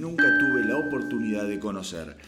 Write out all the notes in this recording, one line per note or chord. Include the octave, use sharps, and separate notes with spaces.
D4 G6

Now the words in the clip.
nunca tuve la oportunidad de conocer.